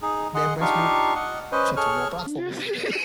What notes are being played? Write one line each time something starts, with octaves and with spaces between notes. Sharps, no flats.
D#4 G#4
G#4 D#5 F#5 C6
D4 D#4 F4 G4 F5 C#6
D#5 F#5
C#4 B4 C5 D#5
G#4 A4 C#5 C#6 F6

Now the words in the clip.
DM Facebook. Bisa semua platform.